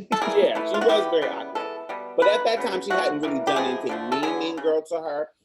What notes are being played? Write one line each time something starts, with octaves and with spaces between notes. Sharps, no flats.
A4
E3 G3 A#3 G#4
E3 A3
F4
F#4
E3 G3 B3 G4
C#3 E3 G3 B3
E3 G#3 B3 A4
B2 G3 B3
D3 G3 A#3 B4
C#3 F#3 B3
D3 F3 A3 F#4
E3 G3 A#3
G4
C3 F3 G#3 B3 G#4
D3 F3 A3
A4
D3 F#3 B3 G#4
C#3